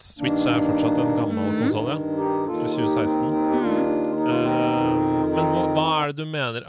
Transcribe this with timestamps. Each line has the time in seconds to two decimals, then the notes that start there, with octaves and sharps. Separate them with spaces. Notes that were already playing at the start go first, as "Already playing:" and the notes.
0.19 G2 D#3 A#3 D4
1.33 G2 D#3
2.17 D#4 G4
2.46 D#2 D#3 F4 A4
2.75 D#4 G4
3.03 C4 D#4
3.31 C4 D#4
3.50 G4
3.60 D#2 D#3 D4 F4
4.17 D#4
4.30 F4
4.43 C4 D#4
4.73 F2 D#3
5.31 C4 D#4
5.88 D#3